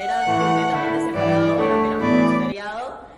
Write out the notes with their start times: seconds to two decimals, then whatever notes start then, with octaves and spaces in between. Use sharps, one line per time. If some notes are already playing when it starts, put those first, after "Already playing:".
Already playing: F#5
0.26 A2 E3 A3
0.71 D3 A3 E4
1.14 G2 E3 G3 D5
1.57 D2 D3 A3 C#5
2.00 A2 E3 B3 E4 D5